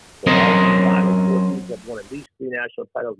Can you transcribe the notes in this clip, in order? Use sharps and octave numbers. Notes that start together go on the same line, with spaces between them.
F#3 C4 C#4 A#4 C5 D#5